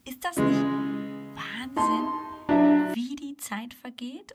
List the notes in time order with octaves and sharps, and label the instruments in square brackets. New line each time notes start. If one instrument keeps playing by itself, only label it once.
[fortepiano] C#3 E3 G#3
D#4 A5 C6
[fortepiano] F#3 E4 E5 [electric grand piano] D4